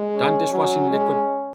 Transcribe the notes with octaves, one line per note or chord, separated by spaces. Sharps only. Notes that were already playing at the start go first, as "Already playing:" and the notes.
Already playing: G#3
C#4
F#3 C#4
G#3